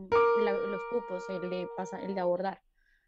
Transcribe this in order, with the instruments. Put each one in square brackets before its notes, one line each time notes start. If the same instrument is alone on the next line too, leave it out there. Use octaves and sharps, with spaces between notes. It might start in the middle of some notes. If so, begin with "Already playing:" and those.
[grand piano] A#4 D6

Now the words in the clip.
los cupos, el de, pasa, el de abordar.